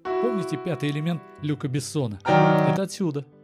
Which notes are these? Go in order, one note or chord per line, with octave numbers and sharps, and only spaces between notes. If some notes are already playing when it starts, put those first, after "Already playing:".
E4 F#4
D#3 F#3 D5 G5 A#5 F6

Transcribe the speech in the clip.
Помните пятый элемент Люка Бессона? Это отсюда.